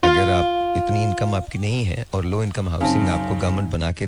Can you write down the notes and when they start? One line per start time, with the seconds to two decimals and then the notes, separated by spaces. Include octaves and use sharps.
0.03 F4
2.81 F#2 C#3 C4 D#4 A5
3.39 G2